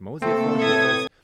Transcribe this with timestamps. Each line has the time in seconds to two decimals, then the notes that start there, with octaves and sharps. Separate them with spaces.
0.22 C3 A3 A#3 C4 A4
0.62 A2 B4 E5 A5 D#6 G#6